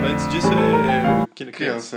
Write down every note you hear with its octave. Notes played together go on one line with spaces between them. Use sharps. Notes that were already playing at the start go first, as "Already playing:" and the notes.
Already playing: F2 D3 A3
A2 E3 G3
A4
A#4
G5
A2 E3 G3 F5